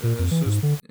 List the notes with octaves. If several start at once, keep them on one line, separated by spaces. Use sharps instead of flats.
A#2
F2
E3
G#2
D3